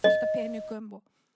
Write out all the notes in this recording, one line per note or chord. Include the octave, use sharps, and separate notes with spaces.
D#5